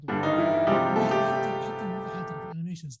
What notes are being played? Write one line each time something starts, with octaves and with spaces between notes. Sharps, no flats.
G2 D3 G3 D4
D#3 D#4
E3 E4
C3 F3 G3 G#3 G4
A3 A4
G4